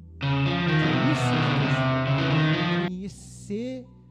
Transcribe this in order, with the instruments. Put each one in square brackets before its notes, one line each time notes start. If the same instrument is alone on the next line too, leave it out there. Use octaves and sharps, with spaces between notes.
[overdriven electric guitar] C#3
F3
D#3
B2
C3
B2
D#3
D3
C#3
C3
C#3
E3
D#3
F3